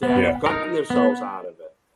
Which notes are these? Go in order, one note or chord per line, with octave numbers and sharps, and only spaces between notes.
B3
D#4 A#4
B3